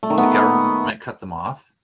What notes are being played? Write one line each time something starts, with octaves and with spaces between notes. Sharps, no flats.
A3
D#3
B3